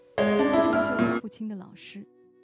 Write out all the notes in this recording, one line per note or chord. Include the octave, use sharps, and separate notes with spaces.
G#3
D4
E4
F6
A#2